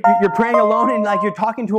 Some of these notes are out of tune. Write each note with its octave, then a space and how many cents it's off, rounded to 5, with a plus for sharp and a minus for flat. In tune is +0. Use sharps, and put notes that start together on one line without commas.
F5 +0 A#5 -35
D#5 +0 C6 +0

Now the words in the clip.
you're praying alone and like you're talking to